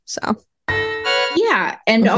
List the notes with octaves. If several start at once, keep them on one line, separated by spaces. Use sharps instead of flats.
A4 A#6
B4 C#5 F#5 F6